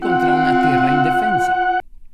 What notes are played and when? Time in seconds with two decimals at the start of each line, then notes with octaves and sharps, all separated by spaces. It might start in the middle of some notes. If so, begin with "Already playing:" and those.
0.02 C4 F4 F#5